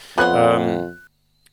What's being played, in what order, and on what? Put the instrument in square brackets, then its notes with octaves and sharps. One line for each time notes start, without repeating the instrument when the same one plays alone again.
[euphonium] F2 [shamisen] B3 B4 C#5 [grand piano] F4 F#6 [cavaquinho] F#5 C6